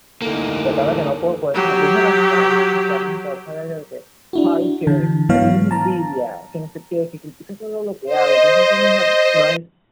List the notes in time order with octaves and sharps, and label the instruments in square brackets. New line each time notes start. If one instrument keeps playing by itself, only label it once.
[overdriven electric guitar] D2 A#3 [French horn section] D#4 E4 A4
[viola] F#3 G4
[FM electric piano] D4 E4 F#4
D3 E3 A5
G#2 E3 F#3 B3 C#5 F5
A5 A#5
[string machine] C5 D#5